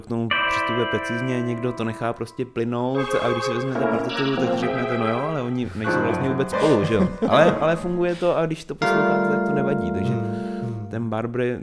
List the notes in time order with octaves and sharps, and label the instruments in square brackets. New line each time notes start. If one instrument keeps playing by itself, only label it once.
[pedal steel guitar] E4 C5 D5
[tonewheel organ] G#4 C5 C#6
A3 A#3 C#4 E4 A#4
A#5 D6 E6 F#6 G#6
F3 A#3 C4
G#4 E5 G5
[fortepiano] G2 D#3 F3 C4 C#6 F#6
F#2
G#3 B4 C5 D5 D#5 D6
D#2 A2 G#3 G#4 C#5 D#6
[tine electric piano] G3 A3 F4 A#4 F5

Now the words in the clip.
k tomu přistupuje precizně, někdo to nechá prostě plynout a když si vezmete partituru, tak si řeknete, no jo, ale oni nejsou vlastně vůbec spolu, že jo. Ale, ale funguje to a když to posloucháte, tak to nevadí. Takže hmm, hmm. ten Barber